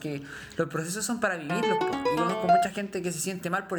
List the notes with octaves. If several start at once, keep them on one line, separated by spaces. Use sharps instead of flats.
F3
A4
F#4
C#4
B4
A#3
A3
F5